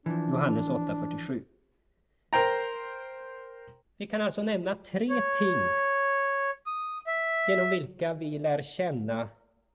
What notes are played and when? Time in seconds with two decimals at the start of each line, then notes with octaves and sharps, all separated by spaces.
0.06 E3 F3 D4
2.33 A#4 C5 G5 A#5
5.10 C#5
6.66 D#6
7.07 E5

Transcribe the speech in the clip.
Johannes 8.47. Vi kan alltså nämna tre ting genom vilka vi lär känna